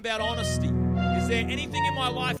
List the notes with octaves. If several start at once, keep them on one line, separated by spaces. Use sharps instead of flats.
E2 B2 F#3 D#5
F5
F#2 D3 F3 A#5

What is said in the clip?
about honesty. Is there anything in my life